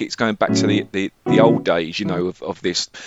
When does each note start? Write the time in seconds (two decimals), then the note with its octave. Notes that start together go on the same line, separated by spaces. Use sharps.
0.48 A2 F#3 A3 C#4
1.26 C#3 E3 B3 F#4
2.05 E3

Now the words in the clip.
it's going back to the, the, the old days, you know, of, of this,